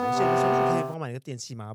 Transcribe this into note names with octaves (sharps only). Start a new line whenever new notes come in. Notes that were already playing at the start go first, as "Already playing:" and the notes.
Already playing: B3
C3